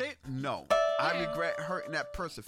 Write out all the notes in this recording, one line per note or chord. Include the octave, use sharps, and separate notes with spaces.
D5 E5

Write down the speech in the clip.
it? No, I regret hurting that person's